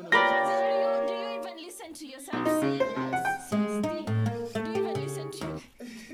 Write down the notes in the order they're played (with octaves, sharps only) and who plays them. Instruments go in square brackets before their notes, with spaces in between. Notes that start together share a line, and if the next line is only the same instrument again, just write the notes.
[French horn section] A#3 C#5 [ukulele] F4 A#4 B4 [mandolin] G4 D5 [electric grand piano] A#6
[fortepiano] B1
D#4
C#3
C5
C3
F#5
G5
[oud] G#3
D#4
A2
A#3
A3
G4
C#3
D#2